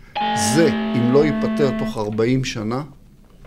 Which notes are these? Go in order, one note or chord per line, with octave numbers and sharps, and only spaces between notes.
A3 G#5